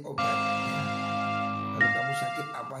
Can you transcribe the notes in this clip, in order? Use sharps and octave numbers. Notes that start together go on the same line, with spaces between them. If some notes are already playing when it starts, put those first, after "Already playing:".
G#2 C4 F5 D6
F5 A#6